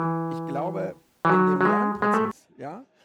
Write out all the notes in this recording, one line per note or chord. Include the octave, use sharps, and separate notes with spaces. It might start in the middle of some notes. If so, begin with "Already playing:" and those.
Already playing: E3
E3
F#3
F#3
G#3
G#3
A3